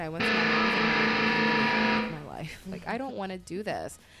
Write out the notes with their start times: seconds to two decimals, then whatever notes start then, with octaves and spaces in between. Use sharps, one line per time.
0.20 A3 B3